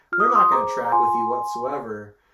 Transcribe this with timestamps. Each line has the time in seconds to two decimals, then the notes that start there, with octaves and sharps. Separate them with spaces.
0.12 F4 F6
0.20 D#6
0.28 D6
0.35 C6 D#6
0.52 G#4 C5 A#5 D6
0.85 A#5
0.92 F4 G#5 C6